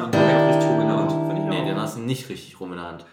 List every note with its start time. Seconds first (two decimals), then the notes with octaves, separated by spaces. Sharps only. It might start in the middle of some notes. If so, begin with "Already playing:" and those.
0.13 D#3 D4 E4 G4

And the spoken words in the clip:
man direkt Ja. richtig rum in der Genau, Hand. finde ich Nee, auch. den hast du nicht richtig rum in der Hand.